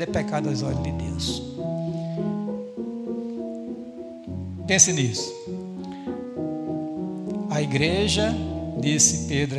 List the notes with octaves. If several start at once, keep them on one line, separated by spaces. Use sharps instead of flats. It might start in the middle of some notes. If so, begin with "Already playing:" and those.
G#3
D#4
E2
C#3
B3
E3
E3
G#3
B4
A#3
A#3
E4
B3
E4
F#2
E3
F#4
A#4
F#3
C#4
B3
D#3
D#3
F#3
G#3
C#4
E2
D#3
E3
A#3
E2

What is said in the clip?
é pecado aos olhos de Deus. Pense nisso. A igreja, disse Pedro